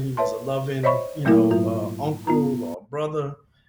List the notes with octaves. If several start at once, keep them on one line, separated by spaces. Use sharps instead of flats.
B4 C#5 E5 A5 C6
C5 C#5 D#5 E5 B5 C#6
A#2 F#3 A3 A#3 E4 A#4
G#2 F#3 F4
B3 F4 A#5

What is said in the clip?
He was a loving, you know, uh, uncle or brother,